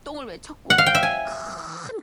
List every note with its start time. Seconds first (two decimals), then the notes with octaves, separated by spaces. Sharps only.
0.70 F#5
0.78 F5
0.86 G5
0.95 E5
1.03 G#5